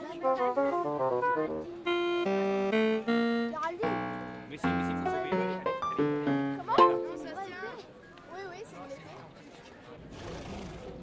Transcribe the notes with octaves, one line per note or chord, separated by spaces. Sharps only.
C4
B3
C#4
F4
D3
C3
B2
B4
D#3
D#2
F4
G3
A3
A#3
B1
F2
F#4
F#3
C5
D6
D3
C#3
F4 A4 C5